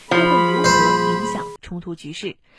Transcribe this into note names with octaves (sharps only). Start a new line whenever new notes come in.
F3 G#4 B5
D#1 E3 C5